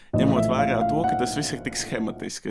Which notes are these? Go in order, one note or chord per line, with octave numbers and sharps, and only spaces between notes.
A#1 A2 E3 D#5
E5
F5
F5
F#5